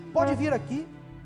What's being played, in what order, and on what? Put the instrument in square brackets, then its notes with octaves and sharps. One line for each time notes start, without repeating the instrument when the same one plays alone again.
[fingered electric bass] G#2 [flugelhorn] C#4
[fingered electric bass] G#2
C#3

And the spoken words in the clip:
Pode vir aqui.